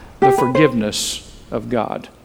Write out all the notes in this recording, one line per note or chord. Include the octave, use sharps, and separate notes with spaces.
G4
B4
C5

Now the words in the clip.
the forgiveness of God.